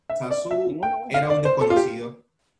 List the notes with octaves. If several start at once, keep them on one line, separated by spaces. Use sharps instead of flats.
E5
D5
E5
G5
F5
D5
C5
A4
F4
G4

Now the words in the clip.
Sasú era un desconocido.